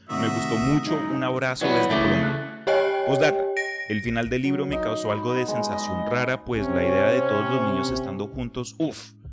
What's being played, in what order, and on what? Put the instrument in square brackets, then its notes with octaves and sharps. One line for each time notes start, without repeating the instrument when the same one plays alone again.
[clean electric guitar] A2 C3 D#3 [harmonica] F#4 D#5 E5
[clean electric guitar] F#3 G#3 E4 [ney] D#4
[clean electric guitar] F#2
[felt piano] E3 B4 D5 [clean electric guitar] F#3 B3
[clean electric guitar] C#3 A3 [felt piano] E3 D6
[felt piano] F#6
[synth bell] G4 C#5 D#5 G5 G#5
A#6 D7
[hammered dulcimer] F#3
D#4
B5
B3
G#3
D#5
[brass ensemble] C3 C#4